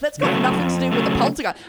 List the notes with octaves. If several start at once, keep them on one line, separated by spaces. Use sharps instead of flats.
C#3 F#3 A3
F2
C#3 F#3 A3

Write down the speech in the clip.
That's got Yeah. nothing to do with the poltergeist.